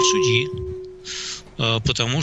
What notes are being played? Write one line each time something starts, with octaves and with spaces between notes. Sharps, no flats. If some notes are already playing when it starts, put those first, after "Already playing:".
Already playing: F#4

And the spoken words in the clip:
судьи? Э, потому